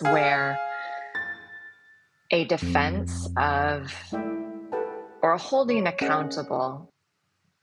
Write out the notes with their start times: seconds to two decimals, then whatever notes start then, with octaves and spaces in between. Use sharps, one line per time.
0.05 G#4 F5
1.15 A6
2.62 F2
4.12 G#3 A3 E4 D5 E5 G5
4.72 G4 A4 B4 F#5 G5 A5
5.70 C#5
6.01 C#4 G#4 A#4 D#5 F#5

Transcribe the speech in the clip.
where a defense of or holding accountable